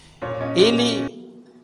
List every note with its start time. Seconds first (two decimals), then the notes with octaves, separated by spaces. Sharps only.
0.22 A#2 C#5
0.41 C#4 D#5
0.59 A#2
0.78 C#4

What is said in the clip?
Ele